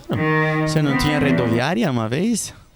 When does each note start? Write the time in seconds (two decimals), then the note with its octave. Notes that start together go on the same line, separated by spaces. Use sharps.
0.16 D#3
0.86 B3 C4
1.23 E2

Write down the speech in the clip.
Claro. Você não tinha redoviária uma vez?